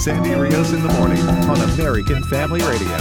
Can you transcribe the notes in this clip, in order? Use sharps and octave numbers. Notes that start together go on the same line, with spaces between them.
F2
C#4
E3
E3
F2
E3
F2
E3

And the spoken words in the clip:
Sandy Rios in the morning on American Family Radio.